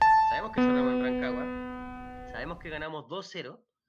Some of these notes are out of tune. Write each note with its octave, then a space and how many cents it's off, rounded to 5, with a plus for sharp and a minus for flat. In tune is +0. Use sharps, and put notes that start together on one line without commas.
A5 -5
B3 +25